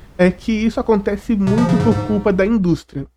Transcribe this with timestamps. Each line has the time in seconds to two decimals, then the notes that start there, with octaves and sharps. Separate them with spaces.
1.47 C3
1.58 F3
1.69 C#3
1.80 G#2
1.91 G#2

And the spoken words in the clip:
é que isso acontece muito por culpa da indústria.